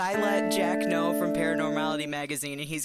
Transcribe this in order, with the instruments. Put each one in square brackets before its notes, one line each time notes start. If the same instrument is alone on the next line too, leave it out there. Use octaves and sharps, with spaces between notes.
[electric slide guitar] A3 [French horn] D4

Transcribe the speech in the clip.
I let Jack know from Paranormality magazine and he's